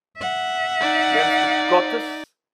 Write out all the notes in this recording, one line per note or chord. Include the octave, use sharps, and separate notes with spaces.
E5 F#5
D#4 D5